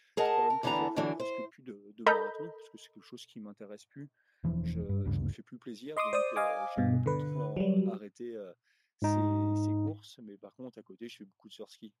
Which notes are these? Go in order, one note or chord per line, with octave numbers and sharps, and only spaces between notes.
G#4 A#4 D#5 F#5 A5
A#4
E2 D3 E3 B3 D4 A#5
E2 D3 E3 F#3 D4
C5
A4 A#4 D#5 A#5 B5 G6
E1 E3 F3
G2
G#1 D2 G2 C#3
D#5 C6 D6 D#6
C5 D5 D#6
D#5 F5 G#5 D6
G2 B2
D3 B4
F#3 G3
G#2 D#4